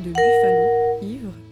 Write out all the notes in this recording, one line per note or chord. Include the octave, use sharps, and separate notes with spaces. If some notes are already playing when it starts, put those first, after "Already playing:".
A#4 F#5